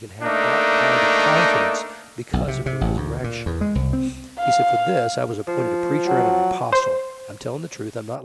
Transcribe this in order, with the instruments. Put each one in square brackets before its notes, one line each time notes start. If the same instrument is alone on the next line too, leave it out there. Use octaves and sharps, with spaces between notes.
[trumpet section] A3 A#3 D4 D#4
[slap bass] B1
C3
C3
A1
D2
A#2
E2
G#3
C2
C4
[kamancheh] F5
[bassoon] F3
[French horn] F#3
[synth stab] C5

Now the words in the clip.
can have that kind of confidence because of the resurrection. He said, For this I was appointed a preacher and an apostle. I'm telling the truth. I'm not